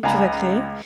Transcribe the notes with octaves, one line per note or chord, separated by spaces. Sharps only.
C#2 F5 G#5 A#5 B5